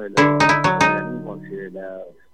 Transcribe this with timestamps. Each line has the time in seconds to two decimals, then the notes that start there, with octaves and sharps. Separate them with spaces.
0.17 D3 E4
0.40 D#4
0.49 E4
0.64 F#3
0.81 D#4